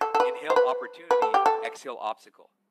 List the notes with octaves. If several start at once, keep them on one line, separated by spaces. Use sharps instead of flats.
A4
A4
B4
C5
B4
B4
A4
G4
A4